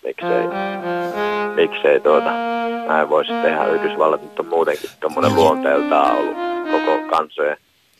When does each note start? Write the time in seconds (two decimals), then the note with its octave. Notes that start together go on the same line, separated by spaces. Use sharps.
0.22 F3
0.53 G3
0.83 F3
1.14 G#3
2.06 A#3
3.28 A#3
3.60 G#3
5.13 C4
5.75 D4
6.05 D#4
6.35 F4
6.66 D#4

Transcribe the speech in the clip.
miksei, miksei tuota, näin voisi tehdä. Yhdysvallat nyt on muutenkin tuommoinen luonteeltaan ollut koko kansojen